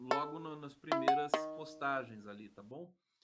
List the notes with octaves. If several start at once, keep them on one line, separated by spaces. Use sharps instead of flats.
A4
E4
F#5
D#3